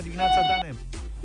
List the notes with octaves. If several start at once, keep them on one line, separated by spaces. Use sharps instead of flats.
F#5